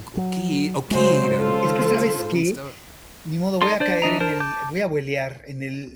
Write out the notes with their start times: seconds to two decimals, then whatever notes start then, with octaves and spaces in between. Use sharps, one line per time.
0.17 F#3
0.91 C#3 F#3 G#3 C5
1.37 F4 A4 C5
3.62 D#4 A4 C6
3.80 D4 C5 D5
4.02 E3 D4 D#5 A#5
4.20 D4 A#4 C5 A5
4.40 A5 D6 G6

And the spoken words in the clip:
qué, o qué era? No, Es que sabes qué? estaba. Ni modo, voy a caer en el. Voy a huelear en el.